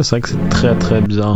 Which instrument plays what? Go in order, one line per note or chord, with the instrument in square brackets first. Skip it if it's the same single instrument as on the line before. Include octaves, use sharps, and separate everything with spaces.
[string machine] F#2 C#3 F3 A3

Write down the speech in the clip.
C'est vrai que c'est très, très bizarre.